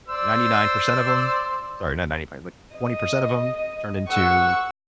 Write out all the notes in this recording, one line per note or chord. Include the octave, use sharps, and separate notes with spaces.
C5 D5 E6
D#5
F#5 C#6 E6